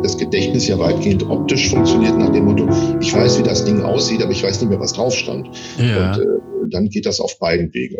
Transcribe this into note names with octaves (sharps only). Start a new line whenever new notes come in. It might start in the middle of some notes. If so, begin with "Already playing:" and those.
Already playing: E2 F#4
D3 F#3 B3
G#1 E4
F#2 D3
E2 E4
F#4
E4
C#3 G#3
C#2 E4
B2 G#3 B3